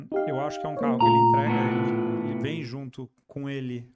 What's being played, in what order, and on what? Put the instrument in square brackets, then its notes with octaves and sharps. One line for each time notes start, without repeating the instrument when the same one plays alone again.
[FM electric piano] D#4 G4 F5
A#3 C5 C#5
[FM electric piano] A#2 A3 F4 [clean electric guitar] A#5
[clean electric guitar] A2 B3